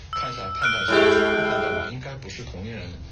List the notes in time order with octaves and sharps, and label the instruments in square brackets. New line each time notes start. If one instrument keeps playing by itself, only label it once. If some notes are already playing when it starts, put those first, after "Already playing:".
[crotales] E6
F6 F#6 D7
[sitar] A2 G#3 G4